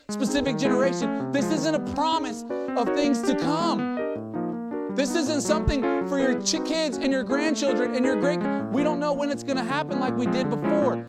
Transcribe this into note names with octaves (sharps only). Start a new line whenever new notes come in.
G#3
C4 D#4 G#4
D#3
G#3 B3 E4 G#4
F3
A3 C#4
C3
F3 G#3
D#3
G3 B3
C4
D#4 G#4
A#3
C#4 F#4 B4 D5
C4
D#4 F#4 A#4 C#5
A#3
D4 G4
E3
G#3 B3 E4
B3
D4 G4 A#4 D#5
A2
F3 A#3 D#4
A#3
D4 F#4 A#4
G3
B3 D#4
A#2
F#3 A3
A3
C#4 F4 A4
F#3
B3 E4 G#4 B4
G3
C4 D#4 F#4 B4
F#3
A#3 C#4 F#4
G3
A#3 C#4 E4 G#4
A3
D4 F4 A4 C5
A#3
D#4 G#4 B4
F3
G#3 C#4
A2
F3 A#3
F3
A#3 D4
A#2
F3 A3
D3
F3 G#3 C#4
A#2
F3 G#3 C4
D3
F3 G#3 C#4 E4
A#2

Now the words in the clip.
specific generation. This isn't a promise of things to come. This isn't something for your kids and your grandchildren and your great. We don't know when it's going to happen like we did before.